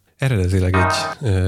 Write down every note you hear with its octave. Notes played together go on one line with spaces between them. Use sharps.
F#2 D#3 G3 D#4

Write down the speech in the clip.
Eredetileg egy